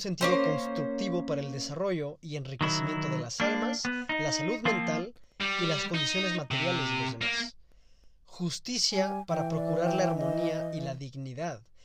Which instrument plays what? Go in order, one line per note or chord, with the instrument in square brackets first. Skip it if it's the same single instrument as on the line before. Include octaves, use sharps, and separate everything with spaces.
[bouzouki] A#3 C#4 C5
[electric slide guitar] D#3 F#3 E4
A#3 D4
B3
D#4
F3 A#3 C4 F4
[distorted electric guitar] G3
D#4
C3
A#3
[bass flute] G3 [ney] G#5
[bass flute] E3 [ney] G5
[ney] D5
G5
D#5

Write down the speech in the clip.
sentido constructivo para el desarrollo y enriquecimiento de las almas, la salud mental y las condiciones materiales de los demás. Justicia para procurar la armonía y la dignidad,